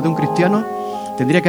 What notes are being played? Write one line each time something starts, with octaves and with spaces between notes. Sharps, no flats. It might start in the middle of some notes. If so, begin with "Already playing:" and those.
Already playing: E2 D#3 A3 C4
G#4
A2 G#3 C4 F#4
G#4